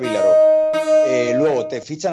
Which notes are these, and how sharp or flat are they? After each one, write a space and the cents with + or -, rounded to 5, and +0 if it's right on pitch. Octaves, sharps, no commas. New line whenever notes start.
D#4 +5
D#4 -5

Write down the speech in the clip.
Vilaró. Luego te fichan